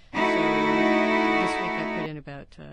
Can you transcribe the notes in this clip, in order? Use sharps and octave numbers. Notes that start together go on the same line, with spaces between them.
A3 D#4 E4 F#4